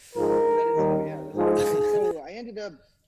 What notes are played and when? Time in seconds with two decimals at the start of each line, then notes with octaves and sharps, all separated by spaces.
0.16 G#2 F3 G#3 A#4
0.75 D#2 D#3 G3
1.34 G#2 F3 G#3 G#4